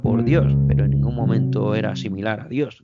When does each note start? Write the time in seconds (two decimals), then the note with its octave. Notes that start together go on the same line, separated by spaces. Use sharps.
0.06 A#2
0.27 C#2
1.20 C3 F#3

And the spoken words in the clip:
por Dios, pero en ningún momento era similar a Dios.